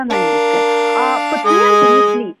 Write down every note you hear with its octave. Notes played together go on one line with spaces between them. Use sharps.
D4 A#4 F5
G#3 G#4 D#5 G#5